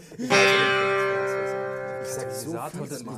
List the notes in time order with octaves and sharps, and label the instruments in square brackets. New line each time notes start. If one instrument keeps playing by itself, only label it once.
[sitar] C3 G3